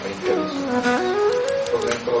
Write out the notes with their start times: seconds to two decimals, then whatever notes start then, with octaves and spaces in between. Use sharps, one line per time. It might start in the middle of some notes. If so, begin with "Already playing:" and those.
0.22 F#4
0.37 D#4
0.52 C#4
0.68 B3
0.83 B3
0.98 F#4
1.14 G#4
1.29 B4
1.45 C#5
1.65 B4
1.79 G#4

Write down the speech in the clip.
20 adicionales. Por dentro